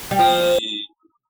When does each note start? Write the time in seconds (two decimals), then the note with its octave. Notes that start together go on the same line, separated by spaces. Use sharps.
0.11 G3
0.19 F3